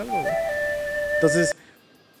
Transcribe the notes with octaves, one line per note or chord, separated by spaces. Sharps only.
G5
D5
E5
D5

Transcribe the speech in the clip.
algo, güey. Entonces,